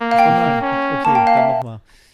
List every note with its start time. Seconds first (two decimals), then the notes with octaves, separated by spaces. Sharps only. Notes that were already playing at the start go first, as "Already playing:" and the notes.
Already playing: A#3
0.11 F5
0.19 G5
0.61 C#4
1.05 A#3 A5
1.15 G5
1.27 F5
1.37 E5